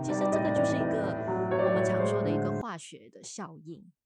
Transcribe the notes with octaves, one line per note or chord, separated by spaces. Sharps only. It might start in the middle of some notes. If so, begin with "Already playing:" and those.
Already playing: C3 D#3
G3 D5
D5
A2 D#5
D5
E3 D5
A2
A2
F#3
F#3 C#5
D5
C#5
A2
G#3 C5
D3